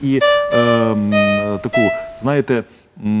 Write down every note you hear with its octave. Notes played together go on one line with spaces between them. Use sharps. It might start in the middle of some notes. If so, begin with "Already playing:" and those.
D5
D5
D#5
E5